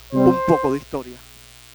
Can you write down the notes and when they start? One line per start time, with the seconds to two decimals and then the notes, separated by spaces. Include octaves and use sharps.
0.13 C3 G3 C4 C5